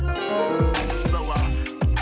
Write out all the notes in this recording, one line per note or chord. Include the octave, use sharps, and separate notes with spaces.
F4
G4
G#3
A#4
E3